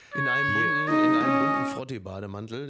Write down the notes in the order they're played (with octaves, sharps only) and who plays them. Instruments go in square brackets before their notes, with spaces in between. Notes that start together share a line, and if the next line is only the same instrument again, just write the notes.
[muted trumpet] C#5
[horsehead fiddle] D#4 [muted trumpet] D#5
[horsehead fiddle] C#4